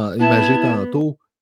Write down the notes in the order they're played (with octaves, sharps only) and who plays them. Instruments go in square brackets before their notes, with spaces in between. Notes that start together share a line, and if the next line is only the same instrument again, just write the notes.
[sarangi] B3 [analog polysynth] E4 G#6 [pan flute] A5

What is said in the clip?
imagé, tantôt.